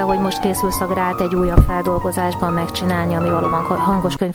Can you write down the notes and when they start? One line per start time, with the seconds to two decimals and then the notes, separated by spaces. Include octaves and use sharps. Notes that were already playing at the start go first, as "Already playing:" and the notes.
Already playing: C2 A5
0.09 G#5
0.17 D#3
0.25 G5
0.40 F#1 F#5
0.56 B5
0.65 F2
0.73 C6
0.89 B1 C#6
1.01 D6
1.13 A#2 D#6
1.25 E6
1.37 C#4 D#6
1.53 D#6
1.61 C#4
1.69 C6
1.84 G1 B5
2.01 A#5
2.09 G1
2.17 A5
2.33 E1 A#5
2.49 D#6
2.57 D#2
2.81 G1
3.05 D3
3.21 E6
3.28 C2 D#6
3.44 C#6
3.53 E3
3.61 C6
3.77 F3 B5
3.93 A#5
4.01 C#3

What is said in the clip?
hogy most készülsz a grát egy újabb feldolgozásban megcsinálni, ami valóban hangos könyv